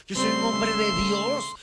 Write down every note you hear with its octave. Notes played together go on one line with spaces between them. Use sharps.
C#3 G3 C4 C6
C#3 A3 E5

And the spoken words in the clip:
Yo soy un hombre de Dios.